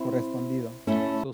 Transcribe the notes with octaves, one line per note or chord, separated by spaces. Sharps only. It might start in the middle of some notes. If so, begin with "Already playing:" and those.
Already playing: C4 E4
A3 C#4 E4 A4